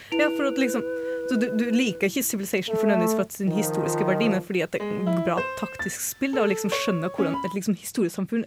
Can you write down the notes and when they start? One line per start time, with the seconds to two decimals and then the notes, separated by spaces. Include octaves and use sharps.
0.12 E4 B4 D7 F7
2.68 A3
3.48 D#3 F3
4.80 G#3
5.07 E4
5.37 C5
5.79 A6
6.33 A4
6.72 C#5
7.18 C#4
7.33 B5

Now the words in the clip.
Ja, for at liksom så du, du liker ikke Civilization for nødvendigvis for at sin historiske verdi, men fordi at det er bra taktisk spill, da, og liksom skjønne hvordan et liksom historisk samfunn,